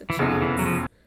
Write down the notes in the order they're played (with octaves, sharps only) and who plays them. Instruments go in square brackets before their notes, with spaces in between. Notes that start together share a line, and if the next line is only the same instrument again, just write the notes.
[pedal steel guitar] E3
[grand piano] F1 E2 C#3 [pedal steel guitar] F3
[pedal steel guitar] E3
F#3
F3